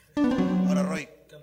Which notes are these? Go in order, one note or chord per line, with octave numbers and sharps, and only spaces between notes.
D4
B3
C4
F#3